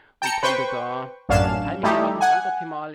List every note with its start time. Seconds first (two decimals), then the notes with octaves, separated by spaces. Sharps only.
0.22 G5 A5 A#5 C#7
0.43 B4 C5 G5 C#6
1.29 A1 F#2 C#4 D4 F5 E7
1.83 G3 A3 D#4 E4 G4
2.21 F#5 G#5